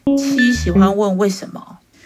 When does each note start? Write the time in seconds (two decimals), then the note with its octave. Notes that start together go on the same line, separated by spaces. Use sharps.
0.07 C#4
0.38 A6
0.55 D#2
0.75 G3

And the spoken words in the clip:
七喜欢问为什么，